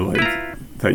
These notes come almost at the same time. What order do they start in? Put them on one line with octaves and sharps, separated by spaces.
B4 E4 A#5 F4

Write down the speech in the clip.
like that